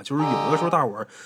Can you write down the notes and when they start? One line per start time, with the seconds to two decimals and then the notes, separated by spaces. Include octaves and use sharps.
0.19 D3 G4 D#5 G#5 A#5 E6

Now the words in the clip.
就是有的时候大伙儿